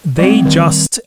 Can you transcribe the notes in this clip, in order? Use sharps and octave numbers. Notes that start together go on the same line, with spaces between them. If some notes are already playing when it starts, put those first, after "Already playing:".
G3 C4
D#3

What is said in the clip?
they just